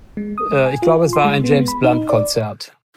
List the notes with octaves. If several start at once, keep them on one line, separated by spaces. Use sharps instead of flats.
G#3
D#6
G#5
F4
C6
G#3
B3
B5
D#4
D5